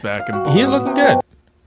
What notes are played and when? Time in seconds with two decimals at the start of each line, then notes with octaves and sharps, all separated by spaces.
0.20 F5
0.33 F#4
0.56 B3
0.86 C3
1.03 B2